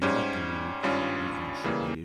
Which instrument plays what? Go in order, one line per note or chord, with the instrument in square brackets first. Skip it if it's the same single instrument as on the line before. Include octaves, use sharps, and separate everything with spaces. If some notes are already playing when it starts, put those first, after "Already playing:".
[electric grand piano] G#2 G3 C#4
G#1 G2 G3 C#4 F4
C#3 E3 G3 A#3